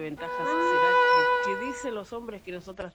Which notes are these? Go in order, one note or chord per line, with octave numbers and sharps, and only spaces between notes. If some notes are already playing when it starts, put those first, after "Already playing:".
B4